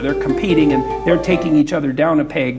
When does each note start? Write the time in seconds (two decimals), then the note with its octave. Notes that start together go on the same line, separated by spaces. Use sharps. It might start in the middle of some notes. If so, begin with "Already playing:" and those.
Already playing: A#4
0.09 G4
0.29 F4
0.50 A4
0.60 G4
0.70 A4
0.90 G4
1.10 D5
1.30 C4 E5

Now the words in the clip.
They're competing and they're taking each other down a peg.